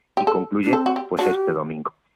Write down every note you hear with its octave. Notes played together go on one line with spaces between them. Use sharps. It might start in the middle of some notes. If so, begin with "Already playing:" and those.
G4
A4
D4
C4 A4
F#4
G4
D4 F#4
G4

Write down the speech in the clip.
y concluye pues este domingo.